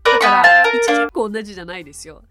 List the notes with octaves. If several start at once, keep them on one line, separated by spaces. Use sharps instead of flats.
A#4 B4 D5 A#5
B3 B5 C#6
C4 F4 A5
A#4
A#3 D4